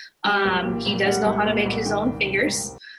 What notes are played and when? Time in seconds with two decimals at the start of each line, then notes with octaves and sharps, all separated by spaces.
0.25 G3 G5
0.45 C2
0.65 A#2
0.86 C2
1.05 G3 F#5
1.26 C2
1.46 A#2
1.66 C2
1.86 D#3 G5
2.06 C2
2.26 C3
2.47 C2